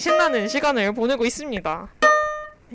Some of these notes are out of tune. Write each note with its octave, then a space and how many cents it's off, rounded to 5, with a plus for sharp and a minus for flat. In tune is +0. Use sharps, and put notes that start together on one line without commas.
D#5 +5
D#5 -45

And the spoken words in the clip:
신나는 시간을 보내고 있습니다.